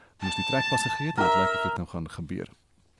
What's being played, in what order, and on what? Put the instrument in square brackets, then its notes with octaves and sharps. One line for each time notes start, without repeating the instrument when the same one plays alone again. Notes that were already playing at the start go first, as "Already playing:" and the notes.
[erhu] A5
[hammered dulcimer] A#4 [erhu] E5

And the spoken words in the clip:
moes die trekpas gegee het en dit lyk of dit nou gaan gebeur.